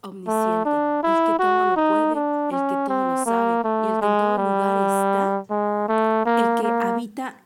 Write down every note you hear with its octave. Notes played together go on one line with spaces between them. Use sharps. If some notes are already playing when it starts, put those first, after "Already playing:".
A3
D4
E4
F#4
D#4
D4
C#4
C4
A#3
A3
G#3
G3
G#3
A3
A#3
A#3